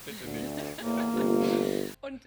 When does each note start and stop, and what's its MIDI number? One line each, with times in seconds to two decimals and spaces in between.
0.23 0.71 38
0.80 1.07 40
0.80 1.07 45
0.80 1.79 58
1.14 1.86 31
1.14 1.67 41
1.14 1.67 48
1.14 1.67 65